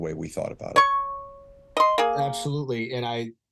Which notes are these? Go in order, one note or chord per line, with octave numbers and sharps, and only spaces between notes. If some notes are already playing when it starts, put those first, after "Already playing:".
C#5 C#6
D#5 C6
A#3 G#4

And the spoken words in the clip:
way we thought about it. Absolutely, and I